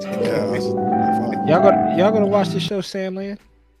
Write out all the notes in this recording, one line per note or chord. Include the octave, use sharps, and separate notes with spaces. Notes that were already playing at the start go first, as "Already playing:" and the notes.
Already playing: G3 D5
A2 C5
B4
A2
G3 F#4
G3 G4
F#5
A2 G5
A2
G5
G3
G3 G5
E5
A2 F#5
A2
G3
G3
E3